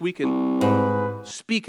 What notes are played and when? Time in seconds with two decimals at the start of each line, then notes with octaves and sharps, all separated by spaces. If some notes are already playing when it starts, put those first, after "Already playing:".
0.24 C2
0.61 G#2 B4